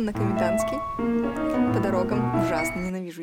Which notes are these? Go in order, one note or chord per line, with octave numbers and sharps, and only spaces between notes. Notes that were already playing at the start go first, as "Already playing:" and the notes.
A2
E5
C#6
A#3
C#4
D#4
B3
A2
A#4
B2
E4
C#7